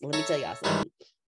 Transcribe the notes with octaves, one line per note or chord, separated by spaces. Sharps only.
A4 C#5 E5 A#5
G2 D#3 E3 G3 G#3 C#4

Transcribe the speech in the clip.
Let me tell y'all something.